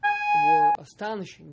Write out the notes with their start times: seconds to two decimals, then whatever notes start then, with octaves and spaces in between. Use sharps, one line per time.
0.04 G#5